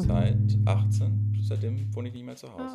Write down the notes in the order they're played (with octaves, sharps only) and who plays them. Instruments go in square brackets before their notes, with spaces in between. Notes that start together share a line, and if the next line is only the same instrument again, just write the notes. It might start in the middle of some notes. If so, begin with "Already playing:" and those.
[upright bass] G#2 B2